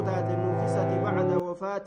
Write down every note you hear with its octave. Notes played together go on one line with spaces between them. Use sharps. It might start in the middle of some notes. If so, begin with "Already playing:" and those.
Already playing: A2 C3 E3
C3 E3
D3 F#3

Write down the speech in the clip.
تات نفست بعد وفاة